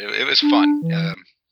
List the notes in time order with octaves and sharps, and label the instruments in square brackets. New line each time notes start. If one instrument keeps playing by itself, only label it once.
[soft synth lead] C7
D4
E3